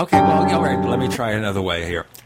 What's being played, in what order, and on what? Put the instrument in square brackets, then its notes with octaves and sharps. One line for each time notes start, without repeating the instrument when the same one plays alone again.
[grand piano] F#2 D3 G3 G5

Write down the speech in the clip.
Okay, well, all right. Let me try another way here.